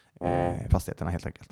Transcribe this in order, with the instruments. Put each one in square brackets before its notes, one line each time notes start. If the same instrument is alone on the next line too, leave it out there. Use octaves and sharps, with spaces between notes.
[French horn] F2